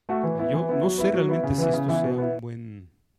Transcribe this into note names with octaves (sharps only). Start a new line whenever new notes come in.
A3 F#4
E3
B3 E4
E3
B3 E4
F#3
B3 E4
F#3
B3 E4
C#3
E3 B3 E4
C#3
E3 B3 E4
B2
B3 E4